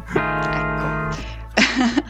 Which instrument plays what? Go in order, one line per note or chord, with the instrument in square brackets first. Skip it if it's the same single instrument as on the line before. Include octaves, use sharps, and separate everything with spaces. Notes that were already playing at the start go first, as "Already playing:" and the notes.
[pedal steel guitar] D#3 A3 D#4 F4 G#4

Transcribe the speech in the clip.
Ecco.